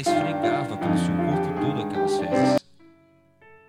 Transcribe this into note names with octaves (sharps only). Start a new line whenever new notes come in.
G2 D#3 G3 F4
F4
F2 D3 F3 D#4
F4
G4
G#4
G2 D#3 G#3 G#4
G4
G4
D4
C3 G3 C4
D4